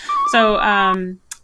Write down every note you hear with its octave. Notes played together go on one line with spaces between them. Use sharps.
D6
C#6
D6
C#6
D6
C#6